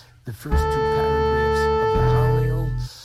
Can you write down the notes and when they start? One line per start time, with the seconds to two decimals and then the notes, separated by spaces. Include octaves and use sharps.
0.52 D2 A4
1.95 E1